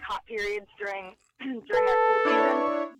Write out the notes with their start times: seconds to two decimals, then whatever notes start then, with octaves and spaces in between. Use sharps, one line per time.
1.73 A4 B4 A5
2.25 D4 E4 C#5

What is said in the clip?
hot periods during during our cool season,